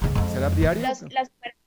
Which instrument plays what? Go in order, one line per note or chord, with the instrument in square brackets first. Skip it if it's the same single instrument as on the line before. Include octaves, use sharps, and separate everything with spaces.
[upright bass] C#2 C#3
F2 G#3
E3